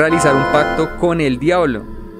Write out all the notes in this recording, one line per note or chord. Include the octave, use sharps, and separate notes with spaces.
F2 A2 C4 F4 B4 C6